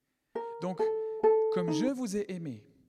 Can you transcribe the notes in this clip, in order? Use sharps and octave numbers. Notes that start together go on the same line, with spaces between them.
A#4
A4
A4
D#4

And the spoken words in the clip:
Donc, comme je vous ai aimé,